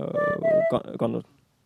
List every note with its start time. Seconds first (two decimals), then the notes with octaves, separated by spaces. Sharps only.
0.14 D5
0.43 E5
0.51 D#5
0.60 E5